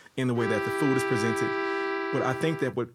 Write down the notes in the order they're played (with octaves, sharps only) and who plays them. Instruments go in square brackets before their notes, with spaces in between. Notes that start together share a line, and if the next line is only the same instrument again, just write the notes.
[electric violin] E4 G4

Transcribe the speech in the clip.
in the way that the food is presented. But I think that what